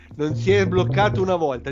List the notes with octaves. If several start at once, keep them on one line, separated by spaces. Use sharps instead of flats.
A#2
G#2
A2
A#2
C3
A#2
A2